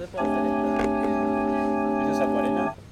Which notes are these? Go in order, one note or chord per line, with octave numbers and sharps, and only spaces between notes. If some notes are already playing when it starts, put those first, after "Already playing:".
A3 C4 D4 G4 C#5 G#5